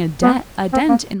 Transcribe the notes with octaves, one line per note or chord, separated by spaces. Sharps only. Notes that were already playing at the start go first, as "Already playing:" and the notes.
B3
C4
A#3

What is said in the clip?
a debt a dent in